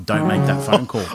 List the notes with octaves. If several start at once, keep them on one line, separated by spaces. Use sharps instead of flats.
D#3
F#3
C#3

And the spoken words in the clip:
Don't make that phone call.